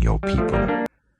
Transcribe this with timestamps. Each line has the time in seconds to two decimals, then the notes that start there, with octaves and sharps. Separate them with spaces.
0.23 G3
0.38 F3 A3
0.53 G3 A#3
0.68 A#3 D4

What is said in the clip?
your people,